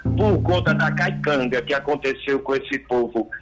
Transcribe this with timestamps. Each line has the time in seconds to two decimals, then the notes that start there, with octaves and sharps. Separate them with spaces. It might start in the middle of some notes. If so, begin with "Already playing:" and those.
0.05 A1 D#2 A2 C4
0.66 D3 G#3 C#4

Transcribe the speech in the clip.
por conta da caicanga que aconteceu com esse povo.